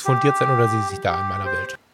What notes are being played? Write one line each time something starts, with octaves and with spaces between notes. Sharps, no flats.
G4
G4
C5